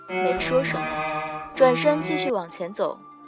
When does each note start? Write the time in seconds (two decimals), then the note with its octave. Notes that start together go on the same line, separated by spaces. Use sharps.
0.09 F#3
0.39 E3
0.68 D#3
1.56 E3
1.99 F#3